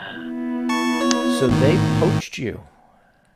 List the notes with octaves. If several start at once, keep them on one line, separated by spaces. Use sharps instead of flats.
B3 E4
A5 C#6
C#5
G#1 A2 D#3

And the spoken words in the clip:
So they poached you.